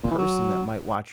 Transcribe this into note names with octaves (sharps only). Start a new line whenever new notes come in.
A#2
E3
F#3